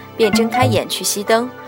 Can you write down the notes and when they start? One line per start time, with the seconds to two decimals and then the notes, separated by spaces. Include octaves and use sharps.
0.23 F#5
0.33 A3 F5
0.54 F#5
0.62 A2